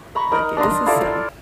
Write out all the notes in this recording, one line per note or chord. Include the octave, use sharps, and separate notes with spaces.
A#5 B5 C#6
D#4 A#4
D4 D#5 A#5 C6
E4 F4 A4 D5